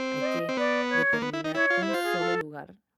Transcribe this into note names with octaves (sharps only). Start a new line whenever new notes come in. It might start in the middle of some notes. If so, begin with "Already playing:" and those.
Already playing: C4
D5
D#5
C4
B3 D5
C#5
A#3
B3
E4
D#4
E4 C#5
F4
E4 C5
F4
G#4
A4